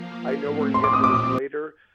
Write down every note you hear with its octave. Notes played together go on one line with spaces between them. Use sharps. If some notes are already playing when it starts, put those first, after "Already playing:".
Already playing: F3 A#3 F4
A2 A3 C4
C6
D6
D#6
A#2 F3 C4 G4 D6